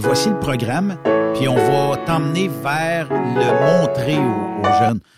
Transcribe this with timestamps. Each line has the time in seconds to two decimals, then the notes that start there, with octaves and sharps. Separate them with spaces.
0.03 C#3 E3 G#4 B4
1.05 A2 E3 A4 C#5
1.56 F#4 A4
2.08 C#3 E3
3.10 C#3 E4 G#4
3.15 F#3
3.36 G#4 B4
3.49 A4 C#5
3.61 C#5 E5
4.13 A2 F#3
4.64 D5 F#5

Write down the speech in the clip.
voici le programme, puis on va t'emmener vers le montrer aux, jeunes.